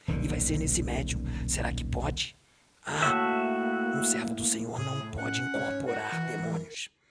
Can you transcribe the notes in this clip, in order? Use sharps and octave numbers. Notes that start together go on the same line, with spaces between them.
D#1 B1 D3 D#3
A2 A#3 F#4 E5
A2 G#4
C#4 F#5
G#2 C#5
F#4 A#4 F#5
E3